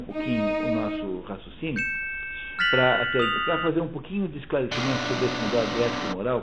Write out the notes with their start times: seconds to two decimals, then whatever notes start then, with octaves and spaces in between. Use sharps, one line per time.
0.13 D#4
1.76 G6 C#7 E7
2.59 F6 F#6 A6 B6 F7 F#7
3.19 D#6 F7
4.72 B1 D3